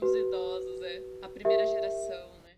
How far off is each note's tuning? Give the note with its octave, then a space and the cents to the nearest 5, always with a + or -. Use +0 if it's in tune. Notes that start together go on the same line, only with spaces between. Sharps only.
F#4 +40 B4 +0
G4 +20 A#4 +0 E5 +0